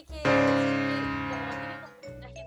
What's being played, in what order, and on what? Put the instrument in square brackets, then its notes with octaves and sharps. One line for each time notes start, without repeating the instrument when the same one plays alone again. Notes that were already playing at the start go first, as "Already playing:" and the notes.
[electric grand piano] G#2 C#3 C5 D5